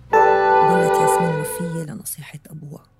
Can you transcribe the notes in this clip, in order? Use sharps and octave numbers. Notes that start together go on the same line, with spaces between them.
G3 A4 B4 A5